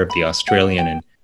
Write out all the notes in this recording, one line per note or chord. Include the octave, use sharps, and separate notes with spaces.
B5
F#5
G5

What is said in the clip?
of the Australian and